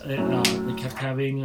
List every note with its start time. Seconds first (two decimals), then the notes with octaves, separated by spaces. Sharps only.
0.17 F#2 A2 F#3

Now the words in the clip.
Uh, uh, they kept having.